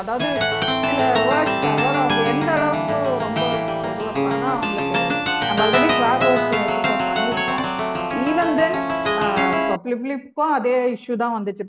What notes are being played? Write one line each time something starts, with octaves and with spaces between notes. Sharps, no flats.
E3 G#5
A2 F#5
A3
G5
C4
E3 A5
A2
A3 A#5
C4
G3 A5
D3
A#3 A5
D4
G3 G#5
D3
A#3
D4
E3
A2
G3
A#3
E3 G5
A2
G3
A#3
F3
C#3
A#3
D4
F3 A5
C#3 A5
A#3 A5
D4 A5
F3 F#5
A#2 G5
G#3 G5
B3 E5
F3 D#5
A#2
G#3 E5
B3
A3 F5
F#3
C4 F5
F#3
A3 F#5
F#3
C#5
C4
D5
F#3
A3
F3
C#4
E4
A3
F3
C#4
E4
G#3 D#5
F3
C#4 F5
E4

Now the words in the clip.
அதாவது சில வேர்ட்ஸ் அதாவது அவங்க எந்த அளவுக்கு ரொம்ப இதுவா இருப்பாங்கன்னா அவங்களுக்கு நம்ம ஆல்ரெடி ஸ்வேர் வேர்ட்ஸ் எபிசோட் பண்ணியிருக்கோம். ஈவன் தென் இப்போ பிளிப்ளிப்க்கும் அதே இஷ்யூ தான் வந்துச்சு.